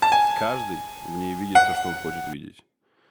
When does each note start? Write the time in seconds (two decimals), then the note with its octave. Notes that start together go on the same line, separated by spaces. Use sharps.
0.02 A5
0.12 G#5
1.55 F#5